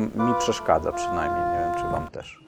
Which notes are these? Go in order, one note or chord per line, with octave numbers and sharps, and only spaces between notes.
F4 B4 D6
A3
F4